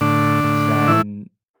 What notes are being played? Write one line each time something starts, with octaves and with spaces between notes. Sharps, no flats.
A2 D3 D4
A2
E3 E4